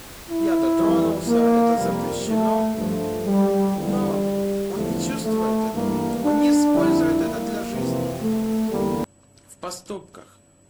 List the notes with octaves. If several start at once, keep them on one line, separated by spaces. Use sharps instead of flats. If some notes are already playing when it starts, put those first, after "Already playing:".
E4
F2 E3 G3
A#3
F2 C3 G3 A#3
A3
G2 F3 A3
G3
E2 D3 F3 G3
E2 D3 F3 A3
A3
G2 E3 G3 A#3
D4
F2 D3 G3 E4
A#3
F2 C3 E3
A3
E2 D3 G3 A#3